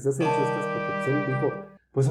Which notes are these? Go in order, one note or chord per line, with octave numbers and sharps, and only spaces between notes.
D#3 G3 A#3 G4 C#5 A5